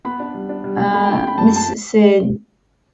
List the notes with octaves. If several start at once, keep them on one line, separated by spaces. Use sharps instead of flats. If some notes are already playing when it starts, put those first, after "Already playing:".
B3 B5
D4
G3
D4
G3
B3
A3 B5
G5
D4
G5
A3 B5
F#2 A5
A3 A5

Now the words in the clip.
euh, mais c'est,